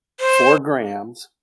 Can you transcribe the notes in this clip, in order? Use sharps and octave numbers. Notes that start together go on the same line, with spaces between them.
C5